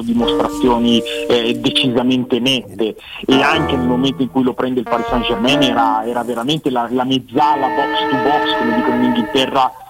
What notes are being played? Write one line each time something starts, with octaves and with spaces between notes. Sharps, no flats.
D4 A#4 D5
A3 D4 F4 F#4 A4 A#4
E2 B3 A4 D5 C#6
A#3
C#4 E4 D5
D#4 A4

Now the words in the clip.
dimostrazioni eh, decisamente nette. E anche nel momento in cui lo prende il Paris Saint Germain era, era veramente la, la mezzala box to box, come dicono in Inghilterra,